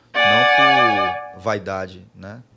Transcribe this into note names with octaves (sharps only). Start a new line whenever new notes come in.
D5 F#5 G#5